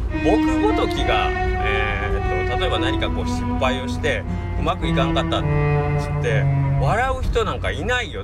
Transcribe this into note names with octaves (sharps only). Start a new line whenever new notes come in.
D#4
F4
F#4
G4
F#4
E4
B3
F3
E3
D3
C#3